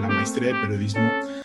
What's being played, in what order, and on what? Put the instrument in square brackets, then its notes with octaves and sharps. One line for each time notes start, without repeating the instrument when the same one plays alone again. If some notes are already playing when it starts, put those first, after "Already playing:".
Already playing: [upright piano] A3 A#3
[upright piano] C4 [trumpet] G4
[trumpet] G4
[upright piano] C#4 [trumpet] A4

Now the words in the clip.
la maestría de periodismo